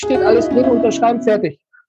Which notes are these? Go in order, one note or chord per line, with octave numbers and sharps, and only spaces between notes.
G#4
F#4
E4
D#4
B2 C#4
E4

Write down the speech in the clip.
steht alles drin, unterschreiben, fertig.